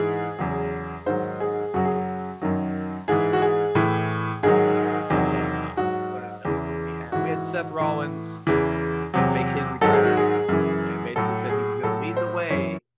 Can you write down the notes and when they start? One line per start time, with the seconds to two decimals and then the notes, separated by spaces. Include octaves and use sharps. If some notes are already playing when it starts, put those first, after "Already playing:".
Already playing: G#2 E3 G#4
0.39 E2 C#3 F#3
1.06 G#2 D#3 F#3 C5
1.40 G#4
1.74 F#2 C#3 F#3 F#4
1.85 G#4
1.96 F#4
2.42 F#2 D#3 F#3
3.08 G#2 E3 G#4
3.33 F#4
3.42 G#4
3.75 A2 E3
4.43 G#2 D#3 F#3 G#4
5.10 E2 C3 D#3 F#3
5.77 G#2 F#3 F#4
6.45 E2 C#3 E3
7.12 G#2 E3 F#4
7.80 A2 E3
8.47 E2 C#3 E3
9.14 E2 C3 F#3
9.81 G#2 D#3 F#3 A4
9.93 G#4
10.05 F#4
10.17 G#4
10.49 F#2 C#3 E3
11.16 A2 F#3 A4
11.50 G#4
11.83 A2 F#3 A4
12.17 C5
12.50 F#2 E3 C#5